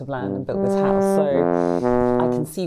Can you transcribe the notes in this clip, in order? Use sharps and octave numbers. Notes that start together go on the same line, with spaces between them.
G2
G3
F2
B2